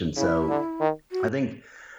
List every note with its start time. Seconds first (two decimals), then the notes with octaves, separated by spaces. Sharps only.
0.16 C#3 E4
0.49 D3
0.81 D#3
1.12 F#4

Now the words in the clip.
And so I think